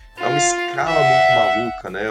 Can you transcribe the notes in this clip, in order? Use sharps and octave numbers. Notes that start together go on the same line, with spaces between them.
F4
E5 F#5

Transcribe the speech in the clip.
É uma escala muito maluca, né?